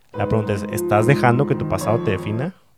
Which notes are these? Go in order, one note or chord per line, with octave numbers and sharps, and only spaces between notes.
G#2 B4
G#2
F3
G#2
G#2
D#3
F2 C#5
F2